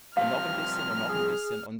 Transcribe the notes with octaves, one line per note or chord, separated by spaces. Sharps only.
G2 C3 F3 F5 F6
G#4